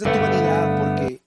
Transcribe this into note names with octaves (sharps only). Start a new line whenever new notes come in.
G2 D3 A3 B3